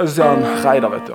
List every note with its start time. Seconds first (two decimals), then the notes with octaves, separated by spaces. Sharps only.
0.20 A#3 D4